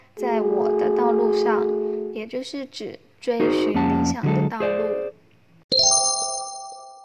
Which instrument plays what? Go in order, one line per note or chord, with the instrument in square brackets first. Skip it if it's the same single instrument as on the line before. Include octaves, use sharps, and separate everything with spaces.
[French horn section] A3 F#4 G#4
[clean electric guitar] D#4 F#4 G#4 A#4 C5
F2 A#3 C#4 F#5 A5
D3 F#3 G#3 A4
G#4 C5 D5